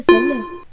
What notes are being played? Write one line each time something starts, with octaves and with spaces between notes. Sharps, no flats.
F4